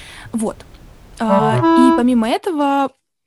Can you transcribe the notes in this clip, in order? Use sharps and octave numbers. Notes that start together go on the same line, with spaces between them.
G3
D3
B2
E4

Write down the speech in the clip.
Вот. А, и помимо этого